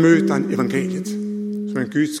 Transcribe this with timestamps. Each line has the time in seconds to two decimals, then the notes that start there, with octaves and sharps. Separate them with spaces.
0.12 G3
0.44 G3
0.75 F#3
1.05 G#3